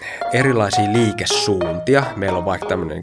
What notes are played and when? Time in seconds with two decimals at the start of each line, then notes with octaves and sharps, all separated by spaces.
0.21 F5
0.41 C#4
0.73 F#5
0.95 F4
1.30 G#4
1.61 D#5
2.03 E4
2.28 D#4
2.62 G#3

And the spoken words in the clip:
erilaisia liikesuuntia, meillä on vaikka tämmöinen